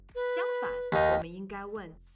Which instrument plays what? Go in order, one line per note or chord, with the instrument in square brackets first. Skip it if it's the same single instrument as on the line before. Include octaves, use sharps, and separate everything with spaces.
[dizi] B4
[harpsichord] D#2 D#4